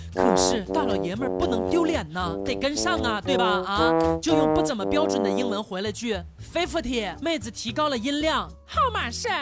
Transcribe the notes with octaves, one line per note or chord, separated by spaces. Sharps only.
F#2
G2
F#2
G2
A2
F#3
E3
D#3
G2